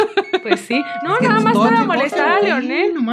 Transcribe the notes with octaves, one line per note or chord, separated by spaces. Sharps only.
C#7
F5 C#6 F#6 C#7
E3 G3 A3 A#3 C4
G#4 C5 D#5 F5 G5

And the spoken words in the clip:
Pues sí. No, Es que nada más para molestar a Leonel.